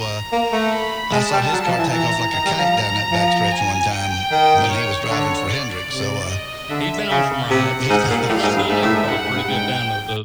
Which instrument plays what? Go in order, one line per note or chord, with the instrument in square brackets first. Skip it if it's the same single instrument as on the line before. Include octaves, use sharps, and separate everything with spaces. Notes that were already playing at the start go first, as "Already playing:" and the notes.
Already playing: [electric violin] A#5
[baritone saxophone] A#3
A3
[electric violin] B5
[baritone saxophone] G#3 [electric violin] A5
[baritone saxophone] G3
F#3
F3
E3
[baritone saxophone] E3 [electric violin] A#5
[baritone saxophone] D#3 [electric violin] A#5
[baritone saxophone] G3
F3
F3
[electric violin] G#5
G5
[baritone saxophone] D#3
[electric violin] C#5
[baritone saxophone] D3
[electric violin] D5
[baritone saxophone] C3
[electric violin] D#5
[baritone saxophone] D3 [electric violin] E5
[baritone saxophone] C#3
[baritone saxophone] C3 [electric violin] F#5
[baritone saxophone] G#2
A#2
[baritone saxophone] A2 [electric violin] F5
[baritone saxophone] G#2
G2
[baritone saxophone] G#2 [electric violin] E5
[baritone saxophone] A2
G#2
[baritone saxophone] G2 [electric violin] F#5
[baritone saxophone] G#2
G2
[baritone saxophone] G#2 [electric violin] G5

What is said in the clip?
uh, I saw his car take off like a kite down that backstretch one time when he was driving for Hendrick. So, uh, He's been on some rides. He's been on he rode Donlavey's car pretty good down the, the,